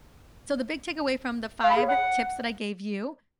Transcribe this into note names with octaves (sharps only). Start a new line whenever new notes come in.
F5
B5
G#4
C#5
F#5